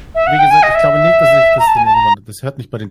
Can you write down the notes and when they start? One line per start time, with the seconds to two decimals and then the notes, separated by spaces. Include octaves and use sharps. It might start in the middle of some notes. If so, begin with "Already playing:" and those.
0.15 E5
0.27 F#5
0.39 G5
0.51 G#5
0.63 D#5
0.75 E5
1.59 A#5
1.67 A5
1.76 G#5
1.85 A5
1.94 A#5